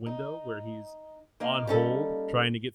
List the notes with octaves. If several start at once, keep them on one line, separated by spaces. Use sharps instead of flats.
D#4
A#3 D#4 F5
G3 C#4 A4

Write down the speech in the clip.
window where he's on hold trying to get